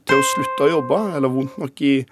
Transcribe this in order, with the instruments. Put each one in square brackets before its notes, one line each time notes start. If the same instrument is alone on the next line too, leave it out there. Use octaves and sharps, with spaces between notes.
[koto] C5